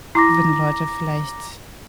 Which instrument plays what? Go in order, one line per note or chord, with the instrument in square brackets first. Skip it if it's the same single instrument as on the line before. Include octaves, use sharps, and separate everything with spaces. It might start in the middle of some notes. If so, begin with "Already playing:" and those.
[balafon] E4 [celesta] A#5 D6 A#6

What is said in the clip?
würden Leute vielleicht